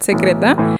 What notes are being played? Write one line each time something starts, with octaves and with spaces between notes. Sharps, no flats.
B1 A2 E3
A2 E3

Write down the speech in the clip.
secreta.